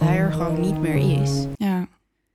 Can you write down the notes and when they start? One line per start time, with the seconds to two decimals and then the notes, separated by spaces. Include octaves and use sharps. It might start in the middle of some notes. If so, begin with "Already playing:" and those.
0.01 D#3
0.14 E3
0.28 D#3
0.40 E3
0.49 D#3
0.96 C#3